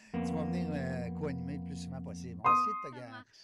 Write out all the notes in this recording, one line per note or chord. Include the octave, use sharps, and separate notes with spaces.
F2 A#3 B3
C6 D#6